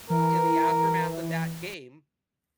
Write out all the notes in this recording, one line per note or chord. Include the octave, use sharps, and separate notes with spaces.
E3 A#4